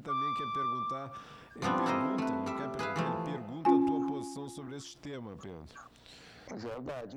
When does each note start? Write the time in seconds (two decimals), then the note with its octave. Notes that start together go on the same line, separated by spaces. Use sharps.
0.08 D6
1.62 F3 G3 B3 C4 D4
1.86 E4 A4 A#4 C5 D#5
2.18 A3 B4
2.46 G3 E5
2.79 G#4 B4 E5 F5
2.96 E3 F3 A3
3.65 C#4 F4 G#5